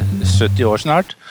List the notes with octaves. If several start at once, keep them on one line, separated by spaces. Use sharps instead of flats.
G2
G3
F#2
G2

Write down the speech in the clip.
70 eh, år snart.